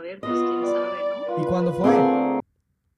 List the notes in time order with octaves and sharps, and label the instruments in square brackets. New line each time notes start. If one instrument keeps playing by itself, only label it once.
[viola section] B3 F4 F#4 [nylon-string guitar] D#5
[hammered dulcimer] G3 [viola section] D5
[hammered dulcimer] F4 [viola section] B4
[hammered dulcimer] D3 A3 A#3 [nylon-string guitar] C4 G#4 D5